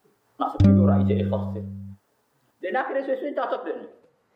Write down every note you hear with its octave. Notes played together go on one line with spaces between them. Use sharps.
G2 G3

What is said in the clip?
Nak sedih ora isi ikhlas ya. Dan akhirnya sesuai cocok deh.